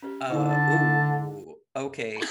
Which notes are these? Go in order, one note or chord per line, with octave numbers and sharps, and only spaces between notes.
C#4 G4
D3 D#4 E4 C5
D4 A4 A5
E4